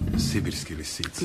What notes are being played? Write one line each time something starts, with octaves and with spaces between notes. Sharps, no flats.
F2
A3
A#3
C#3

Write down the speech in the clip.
sibirski lisici.